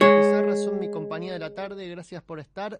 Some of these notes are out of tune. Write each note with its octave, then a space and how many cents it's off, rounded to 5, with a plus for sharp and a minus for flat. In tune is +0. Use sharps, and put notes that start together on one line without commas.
G#3 -15 C#5 +0